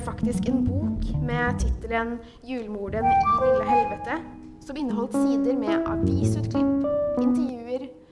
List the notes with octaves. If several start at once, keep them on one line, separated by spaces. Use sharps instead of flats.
A3
F#3
B3
F#2
A3
D#1
D3
D#3
G2
B1
G5
D6
C5
G#5
G#3
C#4
E4
F#2
A2
C#4
D5
B3